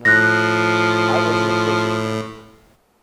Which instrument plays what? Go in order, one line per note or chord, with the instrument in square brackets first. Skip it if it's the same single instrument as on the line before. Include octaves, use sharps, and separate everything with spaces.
[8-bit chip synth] A2 [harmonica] F3 [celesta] F#6 A#6